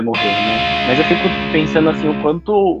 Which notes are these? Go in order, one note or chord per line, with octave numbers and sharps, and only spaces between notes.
G#3 F4